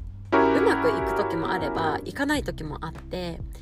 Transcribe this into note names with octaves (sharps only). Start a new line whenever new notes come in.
C#4 E4 F#4 G4 A#4 C#5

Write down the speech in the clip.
うまくいく時もあればいかない時もあって